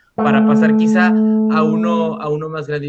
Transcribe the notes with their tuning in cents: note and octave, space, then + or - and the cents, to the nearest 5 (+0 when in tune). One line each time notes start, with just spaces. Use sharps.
A3 -20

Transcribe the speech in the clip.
para pasar quizá a uno, a uno más grande.